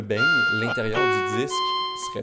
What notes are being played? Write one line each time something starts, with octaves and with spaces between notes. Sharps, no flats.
F5
F#4
C6